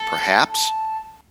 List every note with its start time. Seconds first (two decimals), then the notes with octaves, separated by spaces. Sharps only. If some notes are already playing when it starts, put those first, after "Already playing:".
Already playing: A4
0.48 A5